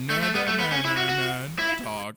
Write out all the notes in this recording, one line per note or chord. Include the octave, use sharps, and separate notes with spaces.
A3
A3
B3
A3
B3
C#4
E4
F#4
F#4
E4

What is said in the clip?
Nein, nein, nein, nein, nein. Nein, du, Talk.